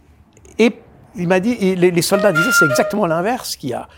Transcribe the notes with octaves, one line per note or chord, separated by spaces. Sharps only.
D#5
F6
D#5